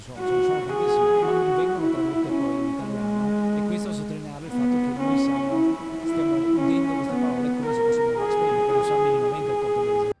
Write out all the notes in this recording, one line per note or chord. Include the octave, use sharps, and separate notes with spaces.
F#4
G#4
F#4
E4
C#4
G#3
B3
C#4
E4
E4
C#4
B3
A#4
G#4
G#4
G#4